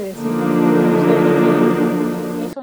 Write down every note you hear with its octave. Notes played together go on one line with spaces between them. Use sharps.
D3 F3 F#3 A#3 D4 D#4